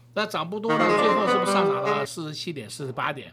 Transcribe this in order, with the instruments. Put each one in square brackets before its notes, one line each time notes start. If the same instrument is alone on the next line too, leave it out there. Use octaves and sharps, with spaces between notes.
[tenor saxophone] D#3
F3
G#3
D4
C4
B3
G3
G#3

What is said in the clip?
那涨不多呢，最后是不是上涨了四十七点、四十八点？